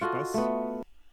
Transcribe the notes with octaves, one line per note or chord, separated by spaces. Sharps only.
F4 F#4 A4 D#5
A3 B3